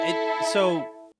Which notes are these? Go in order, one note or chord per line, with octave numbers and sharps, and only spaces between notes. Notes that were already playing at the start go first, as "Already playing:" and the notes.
Already playing: E4 A4